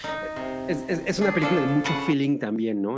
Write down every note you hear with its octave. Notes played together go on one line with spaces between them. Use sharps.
D#4
C3
D4 G#4
F3 D4 A4
C#3 B4 F#5 A5